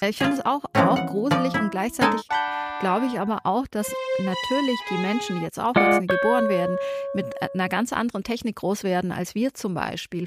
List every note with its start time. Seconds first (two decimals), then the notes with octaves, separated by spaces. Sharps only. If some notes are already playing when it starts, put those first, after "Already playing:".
0.20 F4 G#4
0.75 E3 F3 G#3 A3 C4 C#4
0.96 F#5
1.31 F3 D5
1.54 E4
2.01 G#3 D#4 A4 G#5 A5
2.31 D4 F#5 A5 B5 G6
3.82 C5
4.33 B5
4.83 G#4
5.76 G#3 F4 D5 F#5
6.10 C#5 G6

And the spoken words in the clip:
ich finde es auch, auch gruselig und gleichzeitig glaube ich aber auch, dass natürlich die Menschen, die jetzt aufwachsen, die geboren werden, mit einer ganz anderen Technik groß werden als wir zum Beispiel.